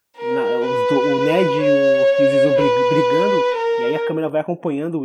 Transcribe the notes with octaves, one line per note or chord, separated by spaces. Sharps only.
A#4
B4
C#5
B4
A#4